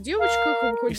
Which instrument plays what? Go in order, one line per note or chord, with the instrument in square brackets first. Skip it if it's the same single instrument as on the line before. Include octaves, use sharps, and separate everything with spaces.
[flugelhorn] A#4 [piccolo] F5